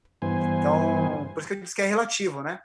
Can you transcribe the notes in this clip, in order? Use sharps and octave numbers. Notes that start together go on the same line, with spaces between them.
G2 E3 B3 C5 G#5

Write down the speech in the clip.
Então, por isso que eu disse que é relativo, né?